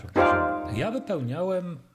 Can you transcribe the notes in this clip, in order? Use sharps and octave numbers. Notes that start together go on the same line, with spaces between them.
D#4 F4 G4 C5 D5 F5